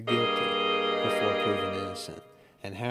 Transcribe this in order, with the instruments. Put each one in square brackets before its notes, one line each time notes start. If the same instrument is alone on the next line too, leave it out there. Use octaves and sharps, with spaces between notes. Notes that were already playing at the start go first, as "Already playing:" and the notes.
[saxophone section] G2 G3 A#3 G#4 D#5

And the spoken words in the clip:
guilty before proven innocent. And how